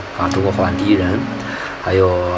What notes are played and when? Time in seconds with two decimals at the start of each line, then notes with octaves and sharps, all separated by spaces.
0.20 A#2 G#3 C#4
0.51 C#4
0.82 A#2 G#3